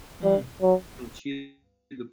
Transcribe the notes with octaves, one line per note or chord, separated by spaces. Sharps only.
G3
F#3